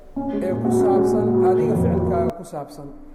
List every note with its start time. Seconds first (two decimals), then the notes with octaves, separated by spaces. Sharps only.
0.16 C#4
0.33 G#3
0.49 A#2
0.65 F#4
0.80 C#4
0.96 G#3
1.12 A#2
1.27 F#4
1.43 A#3
1.59 D#3
1.75 F2
1.90 F4
2.06 A#3